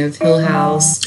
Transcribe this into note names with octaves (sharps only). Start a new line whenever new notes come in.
E4 D#5
F#3
G5
D#3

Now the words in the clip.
of Hill House